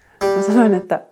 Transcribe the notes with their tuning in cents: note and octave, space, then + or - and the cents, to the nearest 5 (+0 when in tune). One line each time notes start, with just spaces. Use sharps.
G3 +0 G4 +0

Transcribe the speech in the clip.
Mä sanoin, että